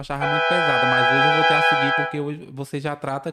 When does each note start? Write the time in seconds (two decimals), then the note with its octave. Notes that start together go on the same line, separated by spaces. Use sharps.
0.21 B4 E5 G5 G#5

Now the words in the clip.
achava muito pesada, mas hoje eu vou ter a seguir porque hoje você já trata